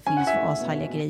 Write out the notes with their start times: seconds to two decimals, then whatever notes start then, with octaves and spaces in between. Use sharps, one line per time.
0.07 C#4 G#5
0.17 F#5
0.27 E5 G#5
0.33 A3
0.61 B2
0.88 B2